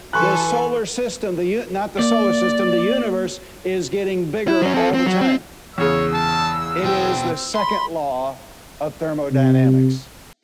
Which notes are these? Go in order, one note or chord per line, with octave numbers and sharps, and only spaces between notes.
E3 A4 B4 G#5 C6 C#6 F#6
A#3 D5
E4
F#3 C#4
C4 A4
C4
F#3
C4
E2 C#3 C#5 E6
A5
B2 C4 G5
B5 C6
C3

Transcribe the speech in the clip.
the solar system, the, not the solar system, the universe is getting bigger all the time. It is the second law of thermodynamics.